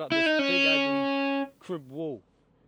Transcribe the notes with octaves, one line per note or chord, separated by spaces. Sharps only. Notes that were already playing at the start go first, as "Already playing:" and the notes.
E4
D#4
C#4